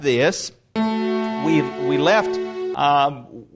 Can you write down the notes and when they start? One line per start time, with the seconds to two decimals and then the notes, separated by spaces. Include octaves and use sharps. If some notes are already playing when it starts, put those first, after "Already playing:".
0.76 A3 F#4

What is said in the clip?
this, we, we left, um,